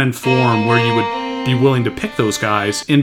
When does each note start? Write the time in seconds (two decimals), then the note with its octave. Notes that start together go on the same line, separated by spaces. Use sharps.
0.23 A#3
0.66 A#3
1.10 C4
1.98 D4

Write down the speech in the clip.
inform where you would be willing to pick those guys in